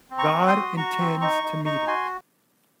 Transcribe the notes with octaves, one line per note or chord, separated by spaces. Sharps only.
C4
A#5 C#6
C4
C6 D#6
F#4
F#4 A#5 C#6
C4
D#4 A#5 C#6
D#4
D#4 A#5 C#6
F#4 G#5 C6